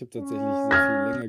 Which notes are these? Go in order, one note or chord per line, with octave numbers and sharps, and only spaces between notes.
C#4
F6 G#6 A#6